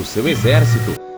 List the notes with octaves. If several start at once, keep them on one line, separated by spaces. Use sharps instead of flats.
G3
A2
A#2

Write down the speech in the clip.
o seu exército,